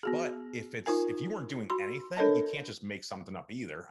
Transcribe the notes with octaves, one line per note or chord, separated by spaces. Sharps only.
B3 F#4 G#4
D#4 F4 A#4 G#5
F#4 B5 C6
D4 A4 A#4 C#5 D#5 A5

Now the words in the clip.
But if it's if you weren't doing anything, you can't just make something up either.